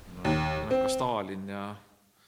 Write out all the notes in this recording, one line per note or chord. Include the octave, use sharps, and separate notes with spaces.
D#2
C4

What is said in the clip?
no,. ja noh, ka Stalin ja